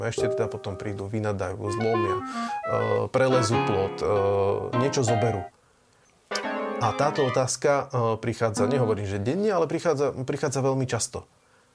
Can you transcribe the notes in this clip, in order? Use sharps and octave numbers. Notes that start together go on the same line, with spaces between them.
G4 D#5
F4
F#5
F4
F#4
C4
A#3
G#5
E5
B4
F#3 A3 E4 B4 C#5 E5
C#3 F3 B3 D4 G#4
F#4
F3 C4 D#4
G4 D#5 F5 G5
G#3 G4 B4 C5 D5 F#5
G#3 A3 C4 D4 C#5
C4 G#4 D6
G#3 B3 D#4 A4
D5 D#5 B5 C6 D6
B3